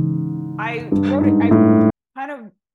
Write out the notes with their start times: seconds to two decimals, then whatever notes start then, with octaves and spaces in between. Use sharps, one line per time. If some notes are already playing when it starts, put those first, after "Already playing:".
Already playing: G#2 C#3 E3
0.92 G2
1.21 G#2
1.51 A2